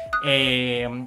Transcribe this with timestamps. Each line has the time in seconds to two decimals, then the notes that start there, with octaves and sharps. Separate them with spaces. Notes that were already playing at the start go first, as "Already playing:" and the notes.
Already playing: E5
0.13 D#6 F#6
0.27 C#5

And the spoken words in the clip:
Eh,